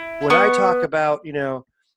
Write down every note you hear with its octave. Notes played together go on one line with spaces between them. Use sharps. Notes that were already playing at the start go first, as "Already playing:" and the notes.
Already playing: E4
B3 C#6